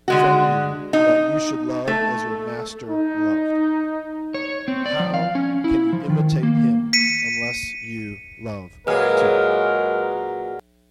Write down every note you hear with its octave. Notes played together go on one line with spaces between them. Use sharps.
D3 G#3 F#4
D#4
A3
D#4
C#5
C4
D5
F3
F5
C#4
E4
F3
D#3
A#3
B6 C#7 D#7
A#2 F#3 G#3 G#4 A#4 B4 F6